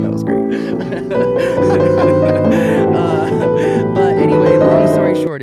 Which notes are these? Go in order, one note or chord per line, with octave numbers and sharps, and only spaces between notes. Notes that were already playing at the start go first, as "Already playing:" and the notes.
Already playing: A1 A2 E3
A1 A2 E3 G4
B1 B2 F#3
B1 B2 F#3 B4
C5
G1 G2 D#3 F#3 B4
C5
G1 G2 D#3 F#3 C5
D#5
A1 A2 E3 C5
B4
A4
G4
A1 A2 E3 F#4
G4
B1 A2 E3 A4
B4
A4
G4
B1 A2 E3
G4
A1 G2 D#3 F#3 A4
B4
C5
A1 G2 D#3 F#3 D#5
E5
D#5
C5
D#3 F#3 B4